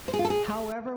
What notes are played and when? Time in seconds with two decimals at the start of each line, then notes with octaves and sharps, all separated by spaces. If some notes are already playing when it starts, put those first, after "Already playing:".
0.08 C5
0.13 G#4
0.19 F4
0.25 A4
0.30 G#4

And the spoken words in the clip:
However,